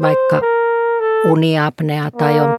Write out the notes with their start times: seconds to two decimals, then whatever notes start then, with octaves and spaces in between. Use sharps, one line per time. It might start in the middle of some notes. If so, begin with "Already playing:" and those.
Already playing: C5
0.42 A#4
1.00 A4
2.16 A#3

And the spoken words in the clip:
vaikka uniapnea tai on